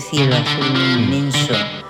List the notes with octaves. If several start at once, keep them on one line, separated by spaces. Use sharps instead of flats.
C#3
D3
D3
D3
F3
D3
G#3